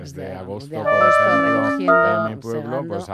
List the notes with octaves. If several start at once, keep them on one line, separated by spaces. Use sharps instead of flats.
D5 D#5
E6
C#4
A#4 E5 D#6 F6